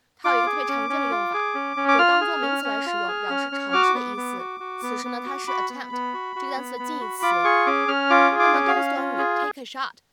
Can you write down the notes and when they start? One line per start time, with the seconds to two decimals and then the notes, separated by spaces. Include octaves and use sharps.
0.24 F4 D6
0.47 G#4
0.69 C#4
0.90 C#4
1.11 F4
1.34 G#4
1.55 C#4
1.77 C#4
1.88 D6
1.99 F4 F6
2.21 G#4
2.42 C#4
2.64 C#4
2.86 F4
3.08 G#4
3.30 C#4
3.52 C#4
3.73 F#4 D6
3.95 B3
4.17 B3
4.39 F#4
4.60 F#4
4.83 B3
5.05 B3
5.26 F#4
5.47 F#4 B5
5.70 B3
5.92 B3
6.14 F#4
6.36 F#4
6.57 B3
6.79 B3
7.01 F#4
7.23 F4 D6
7.44 G#4 C#6
7.66 C#4 D6
7.88 C#4 F6
8.10 F4 D6
8.32 G#4
8.39 D6
8.54 C#4
8.68 F5
8.76 C#4
8.97 F4
9.19 G#4